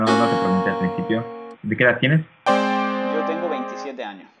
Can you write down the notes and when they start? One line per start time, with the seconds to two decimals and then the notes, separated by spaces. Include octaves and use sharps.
0.07 A#3 C#4 F#4
2.46 G#3 C4 C5 D5 G5